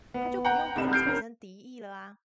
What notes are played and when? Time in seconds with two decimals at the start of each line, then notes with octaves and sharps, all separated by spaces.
0.14 B3
0.45 F#5 G5 A#5 G6
0.75 F1 C2 E7
0.92 F6 G6 C7 D7
1.06 C#4 A#4